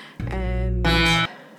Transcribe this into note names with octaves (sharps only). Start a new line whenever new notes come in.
A#1
E3